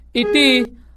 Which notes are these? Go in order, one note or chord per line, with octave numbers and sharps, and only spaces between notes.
G#4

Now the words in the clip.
iti